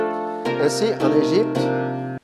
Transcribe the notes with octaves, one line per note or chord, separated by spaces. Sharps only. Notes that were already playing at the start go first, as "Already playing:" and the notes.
Already playing: F3 A3 D4 F4 A4
C3 G3 A#3 F4 A#4
C3 F3 A3 D#4
C3 F3 A#3 D4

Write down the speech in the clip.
Ainsi, en Égypte,